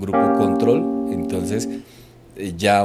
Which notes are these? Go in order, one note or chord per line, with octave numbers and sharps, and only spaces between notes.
A#3 C#4 G4